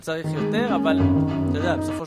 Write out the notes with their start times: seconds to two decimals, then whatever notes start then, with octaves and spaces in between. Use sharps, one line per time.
0.24 D#3
0.39 G#3
0.54 A#3
0.70 C#4
0.85 F#2
1.00 G#1
1.16 D#3
1.31 F#2
1.47 B3
1.62 D#4
1.77 D#4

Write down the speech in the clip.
צריך יותר, אבל אתה יודע, בסופו